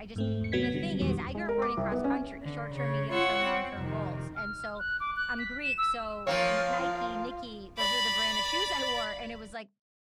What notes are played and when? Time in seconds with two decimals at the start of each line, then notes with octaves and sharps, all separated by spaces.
0.16 G#2 A3 C4
0.41 E2 C#7
0.52 C3 F#3 B3 G#6 B6
0.74 D3 F#3 G3
0.99 E2 A#2 D#3 F#3 G3 B3
1.35 G#3
1.49 A#4
1.62 D6
1.77 C2
1.92 B3
2.04 C#4
2.42 D3
2.74 C#3 C#5
3.12 F4 C#5 F#5 C#6 E6
3.43 C4
3.75 F2 C3 D#3
4.36 F6
4.79 F#6
5.00 D6
5.16 F#6
5.39 B6
5.63 E7
5.78 E6
6.27 F3 A#3 C4 C#5 F5
6.79 F4
7.78 D5 B5